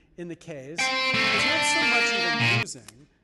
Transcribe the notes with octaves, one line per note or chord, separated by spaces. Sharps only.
C5 G5
A3 C4
D4
A#3
A#2